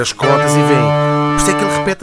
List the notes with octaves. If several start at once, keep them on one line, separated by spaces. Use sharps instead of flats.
D3 A4 D5